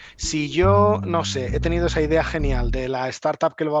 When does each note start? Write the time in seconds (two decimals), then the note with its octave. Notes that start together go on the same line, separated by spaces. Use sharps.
0.23 E4
0.63 G2
1.49 B1
2.40 E1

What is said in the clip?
si yo, no sé, he tenido esa idea genial de la startup que lo va